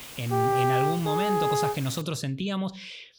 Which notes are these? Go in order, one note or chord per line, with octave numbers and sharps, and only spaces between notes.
G4
G#4